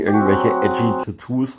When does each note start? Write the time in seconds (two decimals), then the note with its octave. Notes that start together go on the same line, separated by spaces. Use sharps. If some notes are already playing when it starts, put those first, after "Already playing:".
0.08 G4
0.14 F#4
0.20 C4
0.26 G#4
0.32 F#3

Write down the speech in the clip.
irgendwelche edgy Tattoos